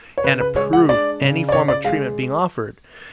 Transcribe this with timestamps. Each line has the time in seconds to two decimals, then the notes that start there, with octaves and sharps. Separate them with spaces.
0.18 C#5
0.24 C#3 B4
0.40 B4
0.56 G#3 C#5
0.73 F#5
0.89 D4 D5
1.21 C#3
1.49 D5
1.52 C#3 C#5
1.68 D5
1.84 G#3 F5